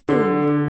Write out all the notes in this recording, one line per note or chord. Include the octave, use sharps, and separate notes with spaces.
D3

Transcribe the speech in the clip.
tưởng.